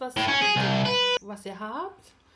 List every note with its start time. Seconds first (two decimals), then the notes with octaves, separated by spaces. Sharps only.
0.17 A2
0.28 C#4
0.42 G#4
0.56 C2
0.85 B4